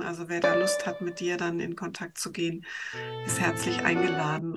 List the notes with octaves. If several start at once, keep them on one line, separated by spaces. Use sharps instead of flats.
D5
B2 A4
E2 A2 C4
B3
C#4 F#4 A#4 D5 F#5 A5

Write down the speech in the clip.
Also wer da Lust hat, mit dir dann in Kontakt zu gehen, ist herzlich eingeladen.